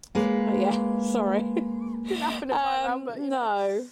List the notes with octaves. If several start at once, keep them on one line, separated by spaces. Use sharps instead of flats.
G#3 A#3 B4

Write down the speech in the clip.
but yeah, sorry. Happen in Um, round, but, you know.